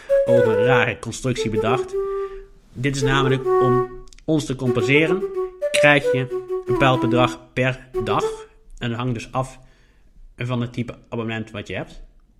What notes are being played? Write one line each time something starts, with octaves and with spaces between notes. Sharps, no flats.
C#5
C#5
B4
A4
B4
A4
A4
G4
F#4
G4
A4
E4
F#4
A4
G4
F#4
F#4
F#4
A4
F#4
G4
F#4
D5
D5
B4
F#4
F#4
F#4
E4
E4
F#4
G4
A4